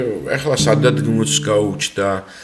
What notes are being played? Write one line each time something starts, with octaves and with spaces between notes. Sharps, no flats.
D3 G#3